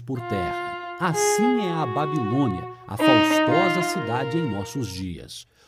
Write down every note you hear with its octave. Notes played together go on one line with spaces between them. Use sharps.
F4
G#4
F#4
D#4
F4
A#4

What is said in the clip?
por terra. Assim é a Babilônia, a faustosa cidade em nossos dias.